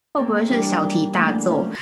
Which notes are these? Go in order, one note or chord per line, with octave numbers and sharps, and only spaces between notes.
A#3 C4 A4 A#4
E3 G3 D4 A#4
E2 E3 A3 A#3 D4
F3 C#4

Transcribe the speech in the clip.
会不会是小题大做？